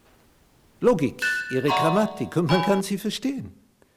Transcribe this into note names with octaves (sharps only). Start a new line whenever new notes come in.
F#6 G6 A6 E7
D5 E5 F#5 A#5 C6 C#6
C#5 G#5 B5